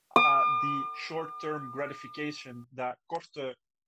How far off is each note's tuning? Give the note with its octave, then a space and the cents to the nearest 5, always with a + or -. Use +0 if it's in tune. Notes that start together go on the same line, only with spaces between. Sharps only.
D6 +45